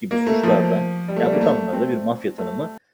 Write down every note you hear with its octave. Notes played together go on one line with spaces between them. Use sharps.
A#3
A3
F3
G3
A3
G3
A#3
A3
C4
A3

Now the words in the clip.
gibi suçlardan, yani bu tam anlamıyla bir mafya tanımı